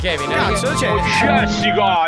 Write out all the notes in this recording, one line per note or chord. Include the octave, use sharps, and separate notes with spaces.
D6
C3 F3 A3 E6
D6
C6
A5
G#5
A2 E3 G#3 F5
F5
F5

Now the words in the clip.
Kevin. eh, Cazzo, c'è. Jessica,